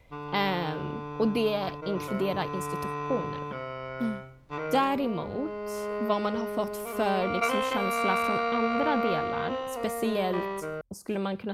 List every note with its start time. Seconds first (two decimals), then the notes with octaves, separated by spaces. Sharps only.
0.12 D3
1.81 D#3
1.94 D3
2.08 C3
2.21 D3
3.52 C3
4.50 D3
4.58 D#3
4.80 G3
5.01 A#3
5.22 G#3
6.85 A#3
6.92 G#3
7.21 A#3
7.41 A#3
7.49 C4
7.71 C4
7.77 A#3
9.48 C4
9.76 A#3
10.05 G#3
10.32 G3
10.62 D#3